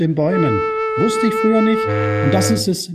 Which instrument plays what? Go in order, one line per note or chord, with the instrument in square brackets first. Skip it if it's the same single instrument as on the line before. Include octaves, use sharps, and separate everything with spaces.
[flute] A4
[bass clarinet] G#2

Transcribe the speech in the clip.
den Bäumen. Wusste ich früher nicht. Und das ist es,